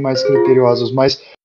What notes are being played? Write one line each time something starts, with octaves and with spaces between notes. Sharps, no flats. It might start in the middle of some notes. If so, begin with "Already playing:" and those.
C5
G#4
F4
G4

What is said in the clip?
mais criteriosos, mas